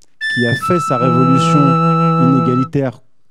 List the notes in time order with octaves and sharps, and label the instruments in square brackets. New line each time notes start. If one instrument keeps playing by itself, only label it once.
[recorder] A6
E6
[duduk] E3